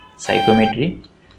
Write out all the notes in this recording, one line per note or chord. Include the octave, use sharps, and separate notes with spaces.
G5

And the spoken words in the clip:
Psychrometry